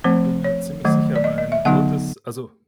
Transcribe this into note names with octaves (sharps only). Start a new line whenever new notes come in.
F3 A3 C4 C5
C#5
D#3 F#3 A3
D5
D#5
D#5
E5
D3 F#3 B3 D#4 F#5